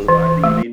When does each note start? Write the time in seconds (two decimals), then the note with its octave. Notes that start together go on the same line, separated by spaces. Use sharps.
0.08 E3
0.44 A3